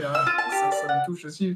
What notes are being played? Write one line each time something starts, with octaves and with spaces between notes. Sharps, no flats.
E6
F4
A5
G4
D5
F#5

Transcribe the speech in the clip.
ça. ça, me touche aussi.